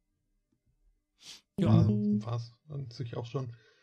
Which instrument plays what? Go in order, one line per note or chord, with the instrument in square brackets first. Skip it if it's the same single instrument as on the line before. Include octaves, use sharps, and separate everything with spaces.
[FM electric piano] G3
A2
E3
G#2
G#3